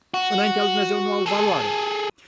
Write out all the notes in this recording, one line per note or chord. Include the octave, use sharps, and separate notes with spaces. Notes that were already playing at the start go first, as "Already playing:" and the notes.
F#4
G#4 A4